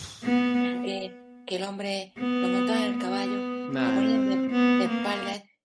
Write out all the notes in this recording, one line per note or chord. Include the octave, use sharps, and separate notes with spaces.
B3
B3
B3
C4
B3
A#3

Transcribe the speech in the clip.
Que, que el hombre lo montaba en el caballo, lo Nah, ponían de, de espaldas